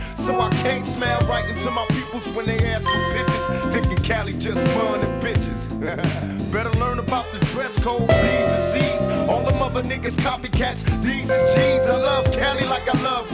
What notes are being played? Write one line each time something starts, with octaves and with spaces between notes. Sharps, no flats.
F#4
B3
A#2
D5
D#5
C#6
F4 C5 C6 A#6 G7
B3 C4 F4 C5
G3 C4 F#4 D#5 E5
C5 F5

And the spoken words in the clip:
So I can't smile right into my peoples when they ask for pictures. Thinking Cali just fun and bitches. Better learn about the dress code, B's and C's. All them other niggas copycats, these is G's. I love Cali like I love